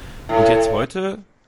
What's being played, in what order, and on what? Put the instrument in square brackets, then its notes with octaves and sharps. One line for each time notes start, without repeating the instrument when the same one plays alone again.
[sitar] A2